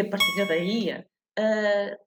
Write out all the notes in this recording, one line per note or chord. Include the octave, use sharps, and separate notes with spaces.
C#6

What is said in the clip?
a partir daí, uh,